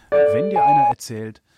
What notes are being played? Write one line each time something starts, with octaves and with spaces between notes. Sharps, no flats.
A4 D5
G#5